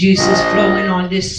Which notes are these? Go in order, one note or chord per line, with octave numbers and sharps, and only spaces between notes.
A#1 D#5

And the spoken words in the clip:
juices flowing on this